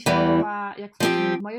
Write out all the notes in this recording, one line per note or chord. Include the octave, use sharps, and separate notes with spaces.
E2 E3 G3
F3 C4 G4